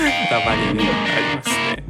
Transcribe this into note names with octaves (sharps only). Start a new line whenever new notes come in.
F5 G5
C2 A#3
G#3 A#3
D4 A#4
A#3 E4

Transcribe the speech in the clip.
たまにね、ありますね。